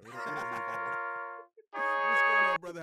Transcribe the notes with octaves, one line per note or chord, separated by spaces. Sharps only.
F4 A#4 C#5
D#4 G#4 C#5